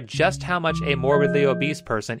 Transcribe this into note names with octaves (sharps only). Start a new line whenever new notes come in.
C2 C#3
C#2 E3 D6
F3 F4 G#4 D#5 G6